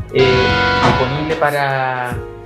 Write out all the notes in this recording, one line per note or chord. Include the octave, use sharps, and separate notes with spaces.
F#1 E4 B4 C#5 D5 F5 F#5